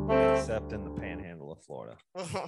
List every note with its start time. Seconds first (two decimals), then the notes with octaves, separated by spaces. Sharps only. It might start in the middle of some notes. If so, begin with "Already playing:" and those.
Already playing: D2 G3
0.09 A3 C4